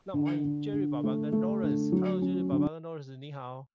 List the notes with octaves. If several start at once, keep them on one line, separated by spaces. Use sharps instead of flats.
D3
D3
D3
A3
A3
D3
F#3
C#4
D3